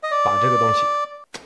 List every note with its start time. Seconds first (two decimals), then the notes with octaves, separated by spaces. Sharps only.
0.03 D#5
0.11 D5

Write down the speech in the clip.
把这个东西